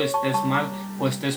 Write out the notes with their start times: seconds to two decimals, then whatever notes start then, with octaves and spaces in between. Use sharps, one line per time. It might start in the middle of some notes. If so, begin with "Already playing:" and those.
Already playing: C#5
0.14 A5 C#6
0.34 G3 A5 C#6
0.54 A#5 D6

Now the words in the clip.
estés mal o estés